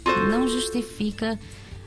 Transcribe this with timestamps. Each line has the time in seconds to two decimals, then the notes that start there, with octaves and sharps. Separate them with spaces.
0.06 F4 F#4 A4 C5